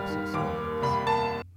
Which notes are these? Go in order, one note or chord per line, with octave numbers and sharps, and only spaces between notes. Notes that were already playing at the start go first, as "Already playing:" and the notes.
Already playing: D#2 G3 A#3 F6
D#3
D#2 D6
A#3
C2 B5
A#3 A5